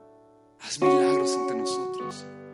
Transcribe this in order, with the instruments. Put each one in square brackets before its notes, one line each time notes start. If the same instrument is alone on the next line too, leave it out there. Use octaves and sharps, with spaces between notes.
[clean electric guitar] C#4 [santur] F#4